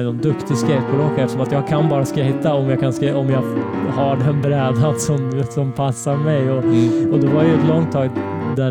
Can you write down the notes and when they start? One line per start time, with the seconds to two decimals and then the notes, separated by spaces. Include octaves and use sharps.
0.09 D3
0.18 E3
0.29 F#3
0.39 G3
0.50 A#2 A#3
0.63 B2 B3
0.75 A#3 A#4
0.88 G3 G4
1.01 A#3 A#4
1.43 F#4
1.52 G3 G4
1.68 E4
1.77 F#3 F#4
2.03 D3 D4
2.28 C#3 C#4
2.55 D4
2.66 E4
2.78 D3 D4
2.95 D4
3.05 C#3 C#4
3.31 A#2 A#3
3.56 G2 G3
3.73 F#2 F#3
3.90 A#2 A#3
4.58 A#2 A#3
4.83 A#2 A#3
6.11 A#2 A#3
6.37 E3 E4
6.62 E3 E4
6.88 D3 D4
7.13 C#3 C#4
7.26 G2 G3
7.39 B2 B3
7.51 F#2 F#3
7.65 G2 G3
8.15 G2 G3
8.41 A#2 A#3